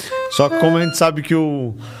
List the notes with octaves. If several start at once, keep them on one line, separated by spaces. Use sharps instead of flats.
C5
D6
E4
F6